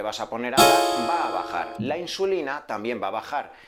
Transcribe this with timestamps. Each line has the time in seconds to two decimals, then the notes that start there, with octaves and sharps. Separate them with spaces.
0.58 E4 F4 G#4 A4 C#5 D#5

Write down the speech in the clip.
vas a poner a andar, va a bajar. La insulina también va a bajar.